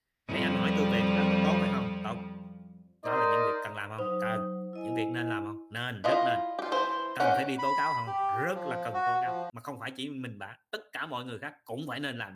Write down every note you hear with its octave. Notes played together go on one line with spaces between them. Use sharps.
F2 F3 G3
D#4 A#4 C5 D5 D#5
F#3 D#4 C5 D#6
E4 D#5 G#5
E4 F4 D#5
F4 G4
E3 C5
D#3 C#4 G4 F#5
B5
G4
F3
F#4
F3